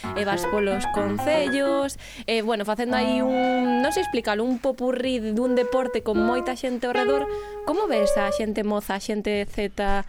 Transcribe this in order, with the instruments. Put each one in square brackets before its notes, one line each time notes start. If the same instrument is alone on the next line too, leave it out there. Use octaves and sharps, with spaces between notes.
[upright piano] F#2
G#6
F3
B4
D7
B3
G#5
G#2
C4
F#3
G#6
E4
[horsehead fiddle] A3 E5
F#5
G#5
[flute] B4
[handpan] F4 D#5 [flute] F6
[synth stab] G#4
[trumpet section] C#5 D5